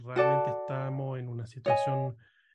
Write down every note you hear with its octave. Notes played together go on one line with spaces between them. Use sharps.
F#4 A4 D5 A5
C#5 D#5 G#5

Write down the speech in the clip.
realmente estamos en una situación